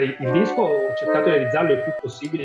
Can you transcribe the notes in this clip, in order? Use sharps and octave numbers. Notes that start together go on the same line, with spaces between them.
F#5
D4 F#4 C5 D#5
F#5
D5
D#5
D#4 A4 C5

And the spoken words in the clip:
il, disco ho cercato di realizzarlo il più possibile